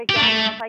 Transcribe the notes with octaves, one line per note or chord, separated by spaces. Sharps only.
G4
D4
A3